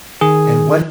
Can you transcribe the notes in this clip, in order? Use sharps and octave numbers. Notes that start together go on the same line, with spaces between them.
D#3 G#4